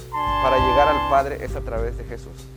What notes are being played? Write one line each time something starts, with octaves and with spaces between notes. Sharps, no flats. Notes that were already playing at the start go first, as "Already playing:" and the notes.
D4 G#5 A5 C6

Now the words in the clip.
para llegar al Padre es a través de Jesús.